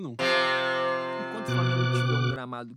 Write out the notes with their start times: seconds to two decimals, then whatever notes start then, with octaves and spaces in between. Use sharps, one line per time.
0.19 C3 F3
1.48 B2 D6 F#6